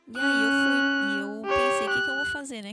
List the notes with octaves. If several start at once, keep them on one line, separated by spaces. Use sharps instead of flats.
C#4 F#6
G4 C#5
F#6